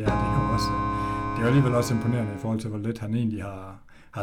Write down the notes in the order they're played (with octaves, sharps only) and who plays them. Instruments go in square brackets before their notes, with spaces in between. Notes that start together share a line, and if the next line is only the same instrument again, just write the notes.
[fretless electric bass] A#1 [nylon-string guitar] G#2 G#4 G#5 [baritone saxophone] C#3 [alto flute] C6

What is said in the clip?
jer. Det er jo også, øh, det er jo alligevel også imponerende i forhold til, hvor lidt han egentlig har, har